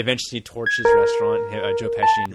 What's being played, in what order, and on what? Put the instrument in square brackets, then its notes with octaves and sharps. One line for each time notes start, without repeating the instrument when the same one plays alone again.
[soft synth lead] G#6
A#4
A5